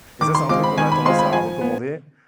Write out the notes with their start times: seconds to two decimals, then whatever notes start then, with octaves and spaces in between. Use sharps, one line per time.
0.21 D#3 D6
0.35 C6
0.49 G#3 C4 F4 D6
0.64 B5
0.78 D#3 G#5
0.92 B5
1.05 G#3 C4 F4 C6
1.19 B5
1.33 F3 G#5
1.61 B3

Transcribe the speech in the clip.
Et ça, c'est un truc qu'on a tendance à recommander